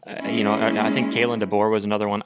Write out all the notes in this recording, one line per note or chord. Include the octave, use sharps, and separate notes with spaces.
G#3 A#3 C#4 E4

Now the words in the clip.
Uh, you know, I think Kalen DeBoer was another one.